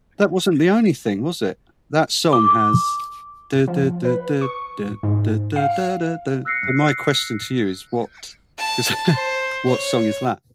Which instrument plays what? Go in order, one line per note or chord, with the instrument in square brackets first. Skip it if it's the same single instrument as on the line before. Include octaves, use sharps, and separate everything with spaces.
[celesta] D6
[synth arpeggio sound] F3
B4
C#6
G#2
F5
[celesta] E6 F#6 A#6 C7 C#7
[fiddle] A5
C5
C#5